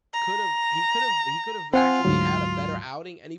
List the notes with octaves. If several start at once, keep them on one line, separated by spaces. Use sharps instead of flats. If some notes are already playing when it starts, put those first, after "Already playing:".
A#5
C4 F4 F#5 G#5
D2 G#2 F#3